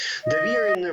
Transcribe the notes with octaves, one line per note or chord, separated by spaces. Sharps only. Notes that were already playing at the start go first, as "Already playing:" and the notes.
D#5